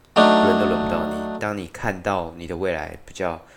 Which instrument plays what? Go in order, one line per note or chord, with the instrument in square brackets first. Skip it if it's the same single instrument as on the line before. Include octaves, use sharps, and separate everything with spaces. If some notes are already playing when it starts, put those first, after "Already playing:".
[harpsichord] F#3 A3 D4 D#4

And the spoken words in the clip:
轮都轮不到你。当你看到你的未来比较